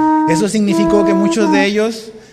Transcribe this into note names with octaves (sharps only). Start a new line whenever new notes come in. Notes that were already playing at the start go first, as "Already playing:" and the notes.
Already playing: D#4
E4
E4
D#4
C#4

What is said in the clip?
Eso significó que muchos de ellos